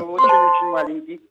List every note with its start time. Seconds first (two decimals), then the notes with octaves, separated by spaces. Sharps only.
0.19 C6
0.24 C5
0.29 A5